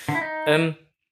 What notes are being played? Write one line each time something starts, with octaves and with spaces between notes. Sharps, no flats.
D3
E4
D#4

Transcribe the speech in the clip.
ähm,